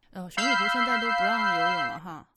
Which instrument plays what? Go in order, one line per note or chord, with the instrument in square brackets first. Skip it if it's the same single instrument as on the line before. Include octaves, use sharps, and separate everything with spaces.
[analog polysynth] F5 B5 E6 G6 C7